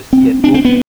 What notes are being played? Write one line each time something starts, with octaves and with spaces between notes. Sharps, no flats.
C4
D4
C4
B3